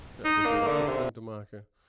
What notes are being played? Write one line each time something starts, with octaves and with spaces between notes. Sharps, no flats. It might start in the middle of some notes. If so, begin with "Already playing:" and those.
D#4
A#3
D3
C3